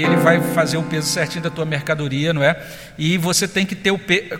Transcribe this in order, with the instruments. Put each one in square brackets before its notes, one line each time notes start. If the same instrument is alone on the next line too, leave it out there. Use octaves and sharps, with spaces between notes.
[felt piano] D3 F3 B3 C4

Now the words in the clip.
ele vai fazer o peso certinho da tua mercadoria, não é? E você tem que ter o